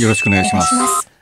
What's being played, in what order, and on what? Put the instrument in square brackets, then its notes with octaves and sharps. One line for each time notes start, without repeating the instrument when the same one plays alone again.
[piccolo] E7
[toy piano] E5 F#5
[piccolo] E6
[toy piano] G4 F5 C6 [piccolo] D#6